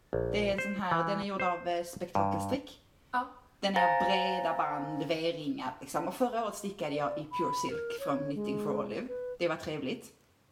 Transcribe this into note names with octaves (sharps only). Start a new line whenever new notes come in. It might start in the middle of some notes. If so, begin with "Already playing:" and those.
A#1
C5
E3
C5
G2
C5 F5 G#5 A#5 A6 A#6
D5
B5
A#4
C#5
G#3
B4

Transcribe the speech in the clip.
Det är en sån här, den är gjord av eh, spektakelstrick. ja. Den är breda band, V-ringar liksom. Och förra året stickade jag i Pure Silk från Knitting for Olive. Det var trevligt.